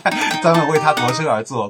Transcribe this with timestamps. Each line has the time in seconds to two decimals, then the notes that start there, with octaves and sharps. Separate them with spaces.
0.11 D#4 G5
0.21 A5
0.31 G5
0.34 D#4
0.54 D#4 A5
0.75 G4
0.97 D#4 F#5
1.08 D#5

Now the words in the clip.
专门为他夺身而做。